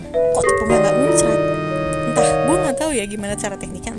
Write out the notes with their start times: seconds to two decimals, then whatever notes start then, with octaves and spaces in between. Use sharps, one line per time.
0.14 B4 E5
0.44 G4 A4 C#5 A#6 C7
0.70 D#3 F#4 D5 D#5 F#5
1.05 E4 F4 A4
1.70 C#5
2.16 A#4 C#5 D5 F5 F#5